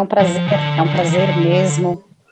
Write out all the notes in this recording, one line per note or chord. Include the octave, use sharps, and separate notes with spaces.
F3
C#3
D3
D3
D#3
E3
D#3
D3